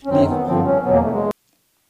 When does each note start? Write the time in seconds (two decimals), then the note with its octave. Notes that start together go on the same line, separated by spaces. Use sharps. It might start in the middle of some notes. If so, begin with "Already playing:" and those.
0.05 C#4
0.09 F#2 D#3 F#3 C4
0.28 B3
0.47 G2 D3 F3 C4
0.65 C#4
0.84 E2 B2 F#3 B3
0.93 A#3
1.02 A3
1.12 G#3